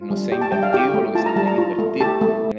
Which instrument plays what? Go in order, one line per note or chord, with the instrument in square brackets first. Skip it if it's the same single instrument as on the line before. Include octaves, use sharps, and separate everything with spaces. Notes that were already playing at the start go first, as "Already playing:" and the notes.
Already playing: [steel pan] F4
G3
G4 G5
A5
G3 G5
F5
G4 G5
A3
F4 A5
A#5
G3 A5
A#5
F4
A3
G4 A5
A3